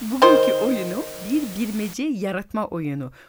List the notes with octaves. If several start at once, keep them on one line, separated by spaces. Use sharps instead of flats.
D#3 C5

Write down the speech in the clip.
Bugünkü oyunu bir bilmece yaratma oyunu.